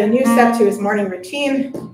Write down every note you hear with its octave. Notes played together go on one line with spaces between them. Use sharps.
A#3